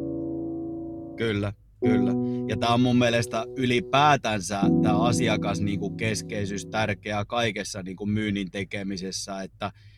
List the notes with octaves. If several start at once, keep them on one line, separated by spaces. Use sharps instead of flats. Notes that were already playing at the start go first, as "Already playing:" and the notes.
Already playing: E2 C#3
B2 B3 F#4
F#2 E3 B3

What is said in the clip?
Kyllä, kyllä. Ja tämä on mun mielestä ylipäätänsä tämä asiakas niin kuin keskeisyys tärkeää kaikessa niin kuin myynnin tekemisessä, että